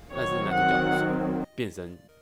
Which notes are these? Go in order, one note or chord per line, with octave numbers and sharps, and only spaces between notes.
D#3 F#3 C4 C#5
F#5